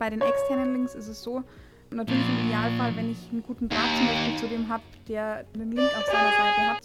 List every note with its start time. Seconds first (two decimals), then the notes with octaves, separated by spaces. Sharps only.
0.21 C#5
2.08 A#2 F3
3.71 D#2
5.77 D5
6.10 G#4